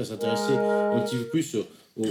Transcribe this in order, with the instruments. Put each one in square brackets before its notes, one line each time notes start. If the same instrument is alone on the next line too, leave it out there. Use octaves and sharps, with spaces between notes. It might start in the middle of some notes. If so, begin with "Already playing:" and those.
[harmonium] G#3 [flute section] A#4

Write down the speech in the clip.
à s'intéresser un petit peu plus